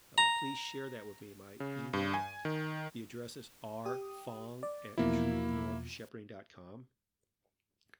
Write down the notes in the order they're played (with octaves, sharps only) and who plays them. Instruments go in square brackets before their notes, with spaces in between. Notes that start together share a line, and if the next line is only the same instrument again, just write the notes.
[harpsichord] A#5
[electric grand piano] C#3
G2
G#5
D#3
[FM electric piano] G4 D#6
D5
[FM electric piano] E2 B2 F3 [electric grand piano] A#3 E4